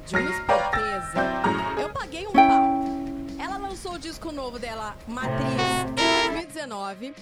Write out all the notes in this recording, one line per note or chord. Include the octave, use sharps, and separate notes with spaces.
F#3 F6 A#6 C7
B4 C#5 D5 F5 G5 A#5
G5 E6 A6 A#6
F#3 C4 E4 D5 G6
F#2 A2 F#3 G#4 A#5 F6
G#4
C#4 E4 G5
A2 C3
F#4
E4 G4 A4 A#4